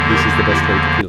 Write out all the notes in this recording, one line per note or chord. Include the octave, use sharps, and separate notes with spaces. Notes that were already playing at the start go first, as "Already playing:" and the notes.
Already playing: E2 D3 F3 A#3
G4 A#4
E4 G4